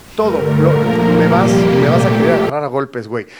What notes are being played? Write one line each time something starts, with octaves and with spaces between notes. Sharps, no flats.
G2 D3 A3 A#4
A#2 F3 A#3
F2 C3 G3 A#3 G4
A#2 A3